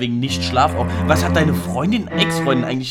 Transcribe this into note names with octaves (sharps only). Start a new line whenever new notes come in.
F2
E3